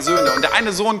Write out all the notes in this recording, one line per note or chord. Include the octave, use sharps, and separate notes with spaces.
E5
C#5
A#4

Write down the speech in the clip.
Söhne. Und der eine Sohn